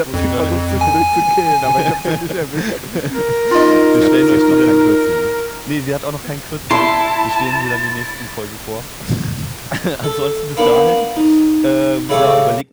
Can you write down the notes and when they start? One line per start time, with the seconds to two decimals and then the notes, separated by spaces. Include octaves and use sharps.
0.14 F2
0.81 G#5
3.14 A#4
3.51 D#4 F4 D#5
6.71 E4 A5 C6
10.04 A4
10.57 A#3 B3 D4
11.16 D#4
12.09 C#3 G3 A3 C#5 E5 D6